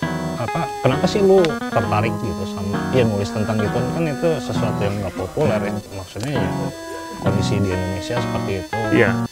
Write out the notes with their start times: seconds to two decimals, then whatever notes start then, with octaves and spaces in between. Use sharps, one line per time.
0.02 E2 D#3 F#3 E4
0.48 G#4
0.93 F#2 D#3 F#3 F#4
1.38 G#3
1.49 A#3
1.61 B3
1.72 A#3
1.83 G#2 E3 G#3
2.73 F#2 D#3 F#3 A#3
3.59 A#3
3.64 E2 D#3 F#3 B3
4.55 E2 B2 F#3
5.45 G#2 F#3
6.35 E2 C#3 F#3 E4
7.26 E2 B2 F#3 C#4
7.71 D#4
8.17 A#2 F#3 D#4
8.73 G#4
8.84 E4
8.96 G#3
9.07 A#2 F#3 A#3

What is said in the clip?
apa kenapa sih lu tertarik gitu sama ya nulis tentang gituan kan itu sesuatu yang nggak populer ya. Maksudnya ya kondisi di Indonesia seperti itu. Iya.